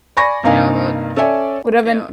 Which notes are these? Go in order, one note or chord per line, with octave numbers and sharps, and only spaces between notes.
D5 G#5 B5 C#6 A#6
G2 C3 A#3 D#4 F5 G#5
C#4 A4 C#5 D5 E5 G#5